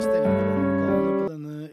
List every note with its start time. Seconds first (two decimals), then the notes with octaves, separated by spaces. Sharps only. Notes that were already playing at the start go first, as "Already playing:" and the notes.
Already playing: A3 C#5
0.25 G2
0.56 C#4
0.88 G3